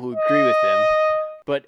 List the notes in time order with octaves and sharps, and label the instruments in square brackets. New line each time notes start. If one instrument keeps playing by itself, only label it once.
[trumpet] D#5